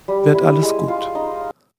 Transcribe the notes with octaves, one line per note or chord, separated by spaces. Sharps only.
G3
E4
G#3
F4
D#4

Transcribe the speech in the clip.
wird alles gut.